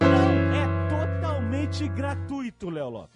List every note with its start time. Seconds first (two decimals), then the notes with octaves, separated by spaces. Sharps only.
0.01 F#2 E3 C#4 C5